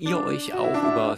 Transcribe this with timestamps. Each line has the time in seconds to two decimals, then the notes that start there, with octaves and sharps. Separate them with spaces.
0.06 D4
0.53 F#4
0.64 E4
0.74 D4
0.84 E4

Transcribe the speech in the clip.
ihr euch auch über